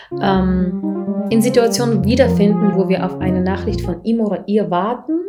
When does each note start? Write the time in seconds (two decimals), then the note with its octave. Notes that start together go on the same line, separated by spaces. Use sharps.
0.11 C#3 F4
0.35 C#2
0.59 G3
0.83 G3 D#4
0.95 F4
1.07 G3 G#3
1.18 G#3
1.30 C#3 C4
1.54 G3
1.78 C#3
2.02 F2
2.25 F3 A#4
2.50 F3 G#4
2.73 F3
2.97 C#3
3.21 F2 D#4
3.45 F2
3.69 A#1 F4
3.84 G#4